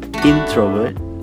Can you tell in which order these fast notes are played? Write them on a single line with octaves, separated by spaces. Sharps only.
A3 F#4 D4 E4